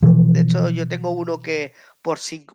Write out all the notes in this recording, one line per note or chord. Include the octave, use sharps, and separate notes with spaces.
B2 E3 F3